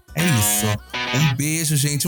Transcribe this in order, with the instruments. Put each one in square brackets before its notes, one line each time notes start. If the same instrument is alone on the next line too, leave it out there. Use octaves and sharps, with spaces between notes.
[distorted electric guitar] G#2
B2
B2
C#3